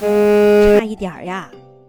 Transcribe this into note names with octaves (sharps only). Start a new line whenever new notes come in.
G#3